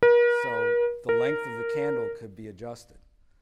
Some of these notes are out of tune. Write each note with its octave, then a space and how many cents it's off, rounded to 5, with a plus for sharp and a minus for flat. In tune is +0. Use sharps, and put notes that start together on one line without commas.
A#4 +45
A#4 -5